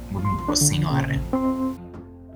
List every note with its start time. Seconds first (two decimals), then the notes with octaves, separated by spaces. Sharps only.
0.25 C6
0.48 D4
0.61 D3
0.90 A#2 C#3
1.33 C4 C6